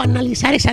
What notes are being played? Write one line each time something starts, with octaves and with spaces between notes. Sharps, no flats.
G#2